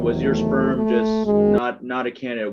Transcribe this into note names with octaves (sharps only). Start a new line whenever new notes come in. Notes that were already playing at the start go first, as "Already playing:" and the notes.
Already playing: E2 C3 D#3 F#3
A3
A3
F#2 D#3 F#3 G#3